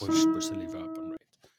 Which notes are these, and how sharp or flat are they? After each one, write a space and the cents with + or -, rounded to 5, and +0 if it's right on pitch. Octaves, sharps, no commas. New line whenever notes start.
E4 -40